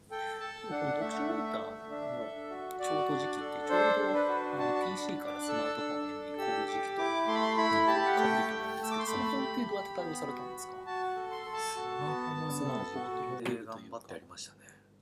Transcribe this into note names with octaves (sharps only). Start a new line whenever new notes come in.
A4 G5
A4 A5
D4 F#5
A3 E5
F#5
A3 E5
A3
D4 E5
A4
F#4
F#4 D5
D4
A4
D4 C5
D4
B4
F#4
D4 A5
A5
B5
D4
D4
D6
F#6
A4 E6
D4
A4
G4 E6
G4 D6
E4 D6
A3 C6
B5
C6
E4 B5
G4 A5
F#5
A3 G5
A3
A3
E6
D6
C6
A3 B5
G4
G4
B3
F#4
F#4
F#4 A5
A4
C6
A4
A5
F#4
B3
B3
A4
F#4